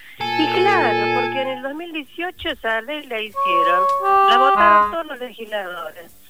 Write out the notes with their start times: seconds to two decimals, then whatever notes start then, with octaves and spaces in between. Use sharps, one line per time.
0.21 A#2 A4 G#5
3.37 C#5
4.03 G4
4.56 G#3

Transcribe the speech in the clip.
Y claro, porque en el 2018 esa ley la hicieron, la votaron todos los legisladores